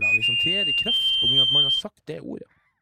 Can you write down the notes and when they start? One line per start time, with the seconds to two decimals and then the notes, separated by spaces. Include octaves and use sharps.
0.01 D#7
0.22 F7
0.87 G7